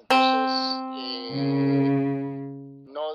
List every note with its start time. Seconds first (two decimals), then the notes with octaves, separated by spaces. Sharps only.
0.10 C4
1.32 C#3